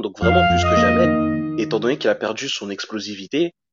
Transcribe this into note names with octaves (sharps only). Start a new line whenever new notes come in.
F2 F5
F2
D#5
A#3
D#3